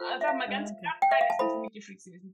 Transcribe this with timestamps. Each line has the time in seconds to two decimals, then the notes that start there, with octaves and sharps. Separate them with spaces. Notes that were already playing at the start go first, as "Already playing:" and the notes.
Already playing: F4 A4 C5
0.21 E5
0.28 F5
1.02 G5
1.11 E5
1.21 F5
1.30 A5
1.39 E4 A4 C5 B5